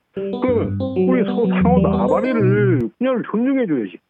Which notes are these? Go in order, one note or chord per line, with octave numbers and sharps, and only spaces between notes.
G3
B3
G2
G2
C4
F#3
G3
B3
F#3
E2
G3
B3
C5
D#4
B2
B2